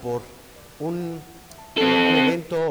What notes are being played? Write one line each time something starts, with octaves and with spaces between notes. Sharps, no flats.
C4 A4